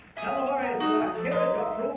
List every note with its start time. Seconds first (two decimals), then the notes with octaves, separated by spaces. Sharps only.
0.17 B3 E5 G#5 D#6
0.63 A#4
0.80 D#4 F#4 D#6
1.15 F3 A4
1.31 D#4 B4 C6
1.57 E5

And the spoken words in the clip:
Tell the warriors to watch. Here is your proof.